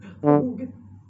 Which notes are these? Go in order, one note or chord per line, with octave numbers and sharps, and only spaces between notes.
D3